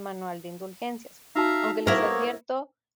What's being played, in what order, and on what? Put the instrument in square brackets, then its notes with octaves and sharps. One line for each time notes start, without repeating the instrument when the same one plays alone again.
[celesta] D#4 F#4 A5 [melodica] E5 F5 A#5
[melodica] A#3 B3 C#5 [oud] E4 A#4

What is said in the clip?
manual de indulgencias, aunque les advierto